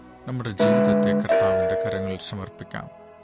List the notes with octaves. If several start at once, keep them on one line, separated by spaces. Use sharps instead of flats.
D3 G#3 B4 E5
A#4 C5 D5 E5